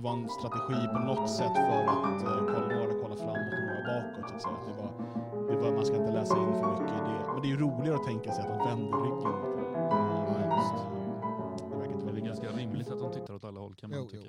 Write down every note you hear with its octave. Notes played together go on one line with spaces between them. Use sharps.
C3 A#5
A#3
B5
A#3
C3 D#6
A2 E6
A2
D6
G#3
A#5
A2
F#3 A5
C#3 G5
C#3 G#5
C#3 C6
G2 D6
B3
D#6
G#3
E6
B3
G#3 A6
G#3
G#3
E3
B2 G#6
F#3 G#6
B2 G6
A3 F6
A#3
A#2
D6
A#3
C6
A#2
B3
A#2
A#2
A#2
G#3
C#3
C#3
G#3
A3
F#3
F#3 C6
A3
A#3 C#6
D3
D3
A#3
B3 C6
B3
E3
B3
G#3 B5
B3
F3 G5
G#3 F#5
C#3 A#5
C#3
C#3 C6
F3
B3 C6
C3
B3
E3
G#2 B5
E3
G3
E3
A#5
A#2 B5
A#3
G3
A#2
A3 B5
F#2
F#2
C#3
G3
G3
A2
B3
A#2
A#2
G#3
F3